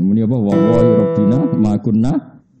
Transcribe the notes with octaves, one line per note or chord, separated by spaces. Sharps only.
E3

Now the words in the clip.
Muni apa? Wawahi Rabbina makunna